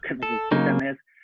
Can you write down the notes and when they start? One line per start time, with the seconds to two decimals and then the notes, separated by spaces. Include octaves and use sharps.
0.23 A4
0.51 C#3 F#3 A#3 D#4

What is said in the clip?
que nos escuchan es